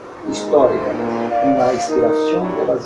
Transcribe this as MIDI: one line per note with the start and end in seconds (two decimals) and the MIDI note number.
0.24 0.57 56
0.24 0.57 63
0.57 0.86 39
0.57 0.86 57
0.57 0.86 65
0.57 0.86 72
0.95 1.27 46
1.31 1.84 74
1.31 1.84 77
1.88 2.40 63
1.88 2.40 70
2.41 2.64 54
2.41 2.64 62
2.41 2.64 64
2.41 2.64 67